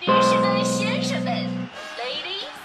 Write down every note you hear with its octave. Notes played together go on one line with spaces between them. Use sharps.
B1 G#3 C5